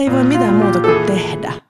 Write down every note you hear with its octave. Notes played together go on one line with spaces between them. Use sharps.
A#2
F4
A#2
G4
A4
E3 G#4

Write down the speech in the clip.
ei voi mitään muuta kuin tehdä.